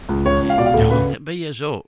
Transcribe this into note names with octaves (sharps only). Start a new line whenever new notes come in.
C#2
C#3 C#5
C#2
F5
B2 D5
F5
D2 A4
C#3 B4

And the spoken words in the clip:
Oké, ja, ja, ben je zo?